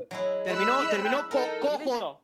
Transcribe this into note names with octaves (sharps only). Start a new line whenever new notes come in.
F#3 G#3 E4
B5 E6 F#6
D#4 A4 A#4